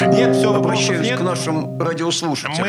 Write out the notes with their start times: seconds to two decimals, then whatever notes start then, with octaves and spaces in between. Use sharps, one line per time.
0.01 C3 F#3 D#5 F5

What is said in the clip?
Нет, все, Обращаюсь нет. к нашим радиослушателям.